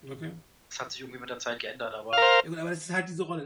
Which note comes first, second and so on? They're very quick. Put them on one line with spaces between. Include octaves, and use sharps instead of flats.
F5 A#4 C5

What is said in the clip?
Okay. Das hat sich irgendwie mit der Zeit geändert, aber. Ja gut, aber das ist halt diese Rolle.